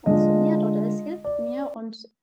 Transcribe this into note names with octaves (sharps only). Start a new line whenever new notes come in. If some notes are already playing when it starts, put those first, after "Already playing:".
D3 G#3 D4 F4 D#5
D5